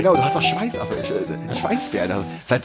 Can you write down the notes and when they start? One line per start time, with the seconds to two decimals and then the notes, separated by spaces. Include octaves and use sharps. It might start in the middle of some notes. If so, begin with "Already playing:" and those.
Already playing: E3
0.14 G3 G5
0.36 E3
0.44 F#5
0.59 E3
0.74 B4
0.81 E3
0.97 D5
1.03 D4 C#5
1.26 E3
1.48 B3
1.56 A5
1.63 G5
1.71 D4
1.94 B3
2.17 E3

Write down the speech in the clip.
genau, du hast doch Schweiß auf, ich, äh, Schweißbären. Also, vielleicht